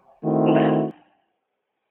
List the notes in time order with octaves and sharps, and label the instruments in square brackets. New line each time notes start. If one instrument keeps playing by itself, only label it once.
[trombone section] D#3 A3 C4 E4 F#4